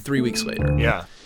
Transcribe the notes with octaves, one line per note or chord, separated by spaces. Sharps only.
A3
D#7
D2